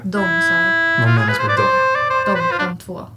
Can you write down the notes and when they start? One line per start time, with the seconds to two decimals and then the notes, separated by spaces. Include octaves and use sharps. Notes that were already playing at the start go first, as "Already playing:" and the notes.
0.16 E4
1.06 F4
1.17 G#4
1.28 B4
1.39 C5
1.48 D5
1.57 C5
1.95 D5
2.10 C5
2.25 C5
2.35 B4
2.40 C5
2.52 F4
2.59 D4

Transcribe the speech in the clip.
De, sa jag. Vad menas med dem? De, de två.